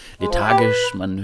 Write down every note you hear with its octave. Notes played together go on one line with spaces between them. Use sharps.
G#3
F3
E4
G4
B4